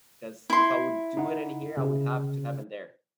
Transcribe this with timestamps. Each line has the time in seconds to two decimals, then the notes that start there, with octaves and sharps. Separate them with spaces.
0.50 E4 C6
1.17 D#4 F#5
1.77 C#3